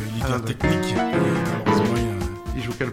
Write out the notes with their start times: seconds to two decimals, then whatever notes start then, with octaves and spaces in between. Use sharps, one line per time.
0.64 F#3 D#4 A6 C7
0.95 A#3 E4 E5 F#5
1.13 G#2 C#3 E3 F3
1.66 G2 A#2 E3 G#3 A4 B5
1.89 F4